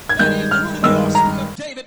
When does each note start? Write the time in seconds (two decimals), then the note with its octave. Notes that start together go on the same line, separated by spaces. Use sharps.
0.09 G#6
0.19 G2 D#3 G#3 G6
0.51 F6
0.83 G2 D#3 G#3 E6
1.15 A#5